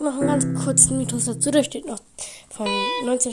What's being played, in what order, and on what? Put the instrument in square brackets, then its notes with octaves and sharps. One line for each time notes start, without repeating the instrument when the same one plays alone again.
[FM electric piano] C3 E3
[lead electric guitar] B4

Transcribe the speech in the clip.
noch einen ganz kurzen Mythos dazu. Da steht noch von 19